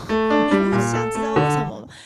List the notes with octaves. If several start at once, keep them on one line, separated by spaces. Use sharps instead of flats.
A3
D4
G3
A#2
A4
A3
D3